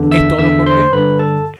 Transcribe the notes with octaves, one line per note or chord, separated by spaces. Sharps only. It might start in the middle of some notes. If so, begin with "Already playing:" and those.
Already playing: E2 D3
E5 E6
E2 D3 E5 E6
C5 C6
G2 D3 B4 B5
A4 A5